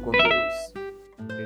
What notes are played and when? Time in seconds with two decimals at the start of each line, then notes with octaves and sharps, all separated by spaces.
0.14 B4
0.19 E5
0.25 A#4
0.31 E5